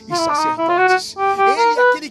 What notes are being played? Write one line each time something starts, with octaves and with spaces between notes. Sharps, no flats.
F4
E4
D4
D#4
E4
F4
F#4
F#4
G4
G4
A#4
B4